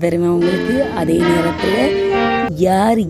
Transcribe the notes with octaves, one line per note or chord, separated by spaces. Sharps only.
F2 G#3
B1
D4 D#4 F4
D#1 G3 A3
A#3 G4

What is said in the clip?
தருவேன் உங்களுக்கு? அதே நேரத்தில் யார்